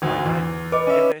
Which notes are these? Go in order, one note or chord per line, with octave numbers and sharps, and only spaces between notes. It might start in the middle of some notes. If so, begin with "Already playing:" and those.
G#1 D2
E2
B4 D#5 D6
C#4 E5